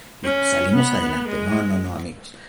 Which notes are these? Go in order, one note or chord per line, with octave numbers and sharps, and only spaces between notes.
C#4
B3
G#3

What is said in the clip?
y pues salimos adelante. No, no, no, amigos.